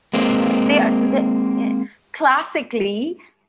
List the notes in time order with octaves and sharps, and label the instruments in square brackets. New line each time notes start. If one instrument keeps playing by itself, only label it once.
[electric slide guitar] G#3 A#3 C4